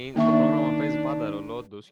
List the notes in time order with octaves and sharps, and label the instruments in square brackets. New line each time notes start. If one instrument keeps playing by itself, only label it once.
[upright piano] D#3 [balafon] A#3 E5 C#6 [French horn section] D4